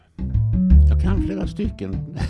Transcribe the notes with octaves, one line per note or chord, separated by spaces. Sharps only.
C2
A2
F#3
D2
F#1
D#4
E3
A3
D3